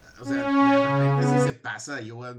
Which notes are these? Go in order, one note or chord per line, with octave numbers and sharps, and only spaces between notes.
C#4
C#3
B3